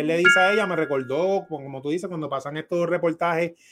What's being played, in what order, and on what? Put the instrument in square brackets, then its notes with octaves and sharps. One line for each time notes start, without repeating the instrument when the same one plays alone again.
[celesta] F6 G#6 C#7 F7